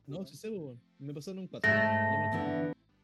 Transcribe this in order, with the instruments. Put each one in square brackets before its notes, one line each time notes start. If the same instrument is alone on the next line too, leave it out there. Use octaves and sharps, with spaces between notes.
[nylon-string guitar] G#2 [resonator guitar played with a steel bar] A3 [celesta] A#6
[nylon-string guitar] D3 E3 B3